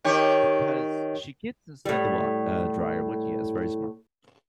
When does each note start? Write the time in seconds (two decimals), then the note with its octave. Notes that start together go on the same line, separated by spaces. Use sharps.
0.04 D#3 G4 C#5
1.85 A2 G3